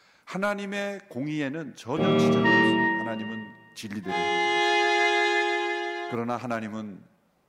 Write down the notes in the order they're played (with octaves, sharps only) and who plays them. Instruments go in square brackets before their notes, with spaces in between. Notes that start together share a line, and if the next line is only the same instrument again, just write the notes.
[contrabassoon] D#2 [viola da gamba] A#2 E3 G3
[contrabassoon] A2 [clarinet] A#5
[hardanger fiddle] F4 G#4